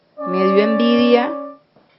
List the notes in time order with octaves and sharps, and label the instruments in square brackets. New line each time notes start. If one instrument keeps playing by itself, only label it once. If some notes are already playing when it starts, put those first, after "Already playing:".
[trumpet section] C#4 D5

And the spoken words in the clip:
me dio envidia